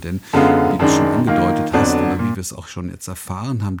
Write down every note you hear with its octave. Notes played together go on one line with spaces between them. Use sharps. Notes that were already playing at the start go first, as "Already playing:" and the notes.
F#2 D3 G#3 B3 F4
F#2 D#3 G#3 D4
D#3 A#3 F4
F2 D3 F#3 B3 D4
A#2